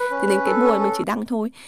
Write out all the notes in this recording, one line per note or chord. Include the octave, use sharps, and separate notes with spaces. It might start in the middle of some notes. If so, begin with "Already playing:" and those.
Already playing: B4
C#4
C#4
A4
C#4
A4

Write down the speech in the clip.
thế nên cái mùa mình chỉ đăng thôi.